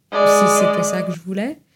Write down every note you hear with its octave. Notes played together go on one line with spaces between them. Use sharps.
G#3 D5